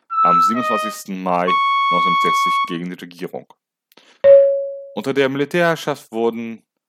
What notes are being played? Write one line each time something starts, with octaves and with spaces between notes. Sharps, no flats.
E6
D#5
C#6
C#5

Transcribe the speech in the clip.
am 27. Mai 1960 gegen die Regierung. Unter der Militärherrschaft wurden